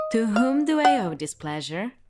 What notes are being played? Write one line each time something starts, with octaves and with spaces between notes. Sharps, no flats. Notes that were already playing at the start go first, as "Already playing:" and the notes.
Already playing: D#5
F5
F#5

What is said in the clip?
To whom do I owe this pleasure?